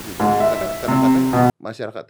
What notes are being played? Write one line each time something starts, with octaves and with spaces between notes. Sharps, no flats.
G#2
E5
C3
B2